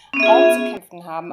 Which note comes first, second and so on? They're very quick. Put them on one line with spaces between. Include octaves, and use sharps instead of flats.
C#4 B3 E5 G#4 F4